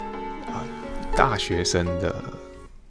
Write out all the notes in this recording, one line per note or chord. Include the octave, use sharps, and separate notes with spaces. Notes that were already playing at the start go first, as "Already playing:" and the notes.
Already playing: F#2 G#3 A4
F#2
D#2
C#4
A4
F#3 G#4
F#3 G#4
C#4 C#5
C#4